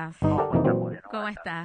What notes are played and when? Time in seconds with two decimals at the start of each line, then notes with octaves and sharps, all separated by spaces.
0.22 G1 G2 D#4
0.38 G4 A4 A#4 D5 F#5
0.53 F2 C3 E3 A#3 D#4
0.65 A#2 E3 F#3 C4